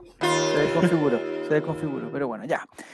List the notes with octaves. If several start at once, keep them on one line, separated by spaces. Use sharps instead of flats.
D#2 F4